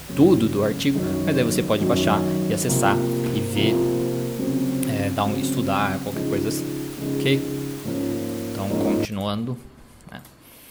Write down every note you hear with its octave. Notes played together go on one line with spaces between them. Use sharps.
F#2 C#3 F#3 C#4
F#2 D#3 F#3 C#4
F#2 D#3 F#3 C#4
C3 F3 A#3 F4
C3 F3 A#3 F4
C#3 F#3 C4
C#3 F#3 C4
C#3 F3 G#3 D#4
C#3 F3 G#3 D#4
G#2 F3 A#3 C#4
G#2 F3 A#3 C#4